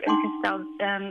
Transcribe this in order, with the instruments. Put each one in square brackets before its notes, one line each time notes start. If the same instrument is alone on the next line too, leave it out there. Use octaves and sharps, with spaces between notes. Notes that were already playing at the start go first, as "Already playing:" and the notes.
[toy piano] D4 D#4 F#5 G5 C6 D6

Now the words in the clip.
ingestel ehm